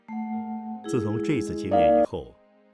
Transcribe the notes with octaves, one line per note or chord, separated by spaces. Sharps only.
A3 F#5
G#3 E4 G#4
A#3 D#4 A#4 D5 F5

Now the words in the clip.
自从这次经验以后。